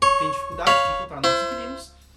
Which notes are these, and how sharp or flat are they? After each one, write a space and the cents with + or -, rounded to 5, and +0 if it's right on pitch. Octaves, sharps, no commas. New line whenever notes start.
C#5 +0 C#6 -35
C#5 +0 F5 +0 B5 +0
E4 +35 C5 +0